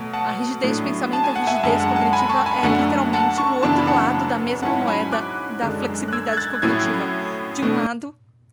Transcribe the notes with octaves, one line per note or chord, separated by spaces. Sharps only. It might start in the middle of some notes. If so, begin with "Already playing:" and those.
Already playing: B2 F#3 A3
F#5 A5
A2 F#3 A3 D4
A5
G#5
F#5
E5 G#5
F#2 D3 G#3 F#5 A5
F#5 A5
F#5 A5
G#5 B5
A5 C#6
G#5 B5
F#2 D3 A3 D4 F#5 A5
F#5 A5
A5 C#6
F#2 C#3 E3 B3 D4 A5
B5
F#5 A5
G#2 F#3 C#4 E4 F#5 A5
G#5 B5
D6 F#6
F#2 D3 G#3 D4
F#6
E6 G#6
G#6
F#6 A6
A2 F#3 C#4 E4 E6 G#6
B2 A3 D4